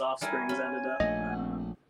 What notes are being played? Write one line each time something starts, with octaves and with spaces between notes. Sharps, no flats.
G3 E4 A#4 G#5
C#4 F4 B5
A#1 A3 D#5
C4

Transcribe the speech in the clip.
offsprings ended up. Um,